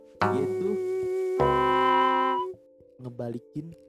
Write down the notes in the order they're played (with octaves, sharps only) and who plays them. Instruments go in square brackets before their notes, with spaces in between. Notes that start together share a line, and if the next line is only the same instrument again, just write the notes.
[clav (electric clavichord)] G#2 F#3 G3 [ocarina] F#4
[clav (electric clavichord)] C#2 [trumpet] C4 [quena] B5